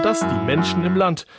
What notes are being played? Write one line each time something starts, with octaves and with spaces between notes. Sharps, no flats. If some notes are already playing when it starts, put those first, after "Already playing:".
Already playing: E4
F#2
F#2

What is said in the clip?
das die Menschen im Land,